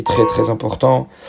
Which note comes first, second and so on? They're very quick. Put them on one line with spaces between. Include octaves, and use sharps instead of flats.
A#5 B4 C#6